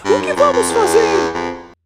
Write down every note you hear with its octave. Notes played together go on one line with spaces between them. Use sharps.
G2
F#2
F2
F2
E2
F2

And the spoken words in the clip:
O que vamos fazer?